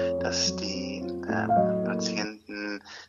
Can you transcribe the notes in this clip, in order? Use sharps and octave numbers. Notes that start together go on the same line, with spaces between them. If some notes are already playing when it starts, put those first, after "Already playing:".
Already playing: F2 A3 C#5
F2
F#3
C4
F4
A2
F5
F#3 D#5
A#3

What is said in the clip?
dass die ähm, Patienten